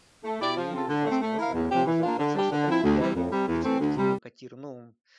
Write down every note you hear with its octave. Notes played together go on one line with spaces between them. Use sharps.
A3
E4 G4 D5
F3
C4 F4 A4
D3
A3 C4
A3
E4 A#4 F5
E2
C3 F3 C4 G4
E3
A#3 D4 F4
D3
G3 D4 G4
D3
F3 C4 E4
D2
C3 E3 G3
F2
C3 G3
E2
E3 A3 C4
D2
C3 G3